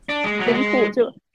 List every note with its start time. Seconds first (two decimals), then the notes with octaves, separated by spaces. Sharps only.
0.09 D4
0.24 G#3
0.39 F#3
0.47 A3
0.54 G#3